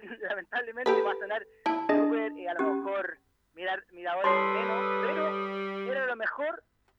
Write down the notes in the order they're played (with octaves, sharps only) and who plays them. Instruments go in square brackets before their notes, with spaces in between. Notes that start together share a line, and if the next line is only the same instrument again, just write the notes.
[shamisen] G4 A4 B4
[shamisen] E4 [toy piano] A5
[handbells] D4 G#4 D#5
[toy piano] C#4 G4
[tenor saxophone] G3 [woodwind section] A4 B4 D#6 [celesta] C#5 A5 C7 [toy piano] C6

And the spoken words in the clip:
lamentablemente va a sonar súper, a lo mejor, mirar, miradores menos, pero era lo mejor